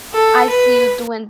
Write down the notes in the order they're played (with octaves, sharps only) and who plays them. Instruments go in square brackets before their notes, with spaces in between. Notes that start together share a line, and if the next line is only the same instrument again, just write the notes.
[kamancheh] A4
B4